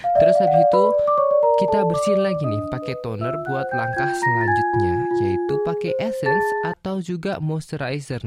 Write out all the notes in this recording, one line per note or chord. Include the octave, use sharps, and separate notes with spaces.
F5
D5 E5
F5
F#5
D5 F5
B4 B5
D5
D6
C#5 C#6
D5
A#4 A#5
A4 D5 A5
D5 D6
D5
D5 D6
D4 D#5 D#6
B4
F4 E5 E6
F#5 F#6
C5
G5 G6
G#6
F4 G5 G6
A#5 A#6
F4
A6
G#5 G#6
F4
F4
G#4
C5
G#4 A5 A6